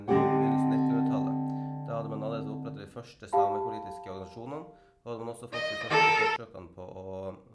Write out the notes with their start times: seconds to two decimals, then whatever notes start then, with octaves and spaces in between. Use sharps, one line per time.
0.08 D3 G#3 C4 E4 G4 F#5
3.33 G4 F5 A5 B5
5.52 D#5
5.89 A4 A#4